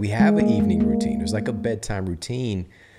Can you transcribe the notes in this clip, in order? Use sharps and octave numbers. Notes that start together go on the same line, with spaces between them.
G#3
A#3
G#3
A#3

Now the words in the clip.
we have an evening routine. There's like a bedtime routine